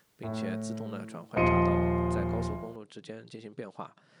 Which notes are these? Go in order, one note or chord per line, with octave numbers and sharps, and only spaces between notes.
A2
D#1 F3 D#5 C6 C#7 D#7